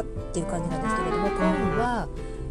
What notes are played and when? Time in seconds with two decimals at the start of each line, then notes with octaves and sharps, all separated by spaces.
0.37 G3
0.57 F3
0.68 C4
0.83 A3
0.97 F#4
1.11 G#4
1.24 G4
1.38 F#3
1.52 G4
1.70 D3